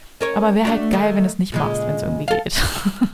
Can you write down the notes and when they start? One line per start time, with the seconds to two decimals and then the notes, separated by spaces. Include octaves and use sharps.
0.21 C#4 A#4 C#5
0.65 A3 D4 F#4
0.93 D#3 A3
1.52 A#2 C#3 G#3
2.28 A4 F5